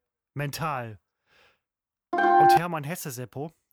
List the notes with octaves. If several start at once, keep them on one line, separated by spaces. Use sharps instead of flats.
F4
G5
F4